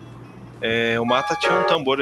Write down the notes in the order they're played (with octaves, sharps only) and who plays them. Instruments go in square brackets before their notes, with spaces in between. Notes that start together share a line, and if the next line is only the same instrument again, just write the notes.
[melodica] G#5 D6
[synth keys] F#4 C#5 D5 [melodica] G#4 A#4